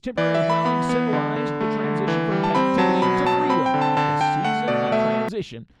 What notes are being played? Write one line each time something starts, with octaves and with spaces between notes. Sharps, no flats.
E3 D5
E5
E3
B5
B3 B5
B3
D3
D3
A3
D3
E3
G3
A5
C4 B5
F#3 A5
B2 B5
F#3 A5
C4 B5
G5
D3
A5
D3 A5
D3 G5
A3 F#5
B2 D5
A3 E5